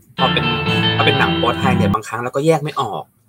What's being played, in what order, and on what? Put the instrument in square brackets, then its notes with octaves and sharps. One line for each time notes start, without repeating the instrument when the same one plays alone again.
[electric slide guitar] E2 D3 F3 A4
A4
A2 E3 A4
A4
G4
F2 E3
G2 E3